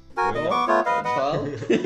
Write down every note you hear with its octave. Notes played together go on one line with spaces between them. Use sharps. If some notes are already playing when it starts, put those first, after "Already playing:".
F#4 A#4 G#5
D#5
B3 C#6 D6
A3 B3 F4 C#5
B4 D#5 F5
B4 D#5 F#5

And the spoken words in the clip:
Qual? não, pode. Fala.